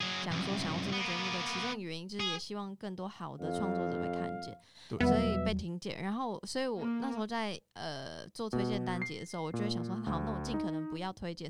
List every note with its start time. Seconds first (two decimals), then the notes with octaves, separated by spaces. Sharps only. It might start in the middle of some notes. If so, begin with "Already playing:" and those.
0.01 F#3 G#4
0.31 C2 F#2
0.92 A#3 B3
2.20 G#4
3.40 F2 F5
5.00 E2 B2 F#3 G3 B3 E5
6.80 A#3
8.53 B2
9.02 C7
9.54 A#2
10.07 D2
10.54 D#4